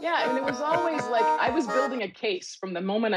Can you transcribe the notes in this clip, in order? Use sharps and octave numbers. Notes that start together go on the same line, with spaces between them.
D#4 A#4
B3
D#4 A#4
B3
D#4 A#4
A#3
C#4 G#4 D#5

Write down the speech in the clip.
yeah, I mean, it was always like I was building a case from the moment